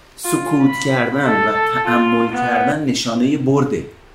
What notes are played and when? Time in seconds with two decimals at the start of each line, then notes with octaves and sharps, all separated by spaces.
0.25 F4
0.63 B5
1.24 A4
1.87 F4
2.32 B3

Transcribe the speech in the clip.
سکوت کردن و تعمل کردن نشانه برده.